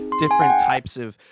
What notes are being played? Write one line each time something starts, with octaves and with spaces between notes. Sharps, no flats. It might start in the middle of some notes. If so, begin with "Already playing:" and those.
Already playing: C4 D#4 G#4
C6
G#5
F#5
G5